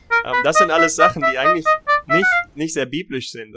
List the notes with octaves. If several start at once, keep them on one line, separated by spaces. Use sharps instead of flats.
A#4
B4
D#5
E5
D#5
E5
D#5
D#5
D5
E5
F#5
F5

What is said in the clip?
Ähm, das sind alles Sachen, die eigentlich nicht, nicht sehr biblisch sind.